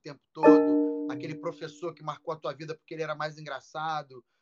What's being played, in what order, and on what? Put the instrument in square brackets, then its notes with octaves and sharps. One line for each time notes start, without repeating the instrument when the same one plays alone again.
[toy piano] D4 A#4 D#5 A5